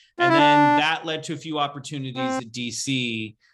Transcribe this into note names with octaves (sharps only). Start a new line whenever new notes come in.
F4
E4
D4
C4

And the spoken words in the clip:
and then that led to a few opportunities at dc